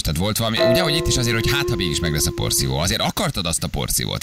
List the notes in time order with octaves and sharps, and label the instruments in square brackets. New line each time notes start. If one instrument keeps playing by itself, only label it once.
[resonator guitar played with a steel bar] F3 B4 E5 [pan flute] F4